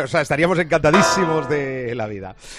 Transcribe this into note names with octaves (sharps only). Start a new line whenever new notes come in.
F3 B3 E4 G4 D#5